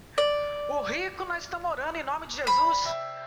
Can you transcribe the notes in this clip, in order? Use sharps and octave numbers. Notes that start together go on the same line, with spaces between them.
D5
B5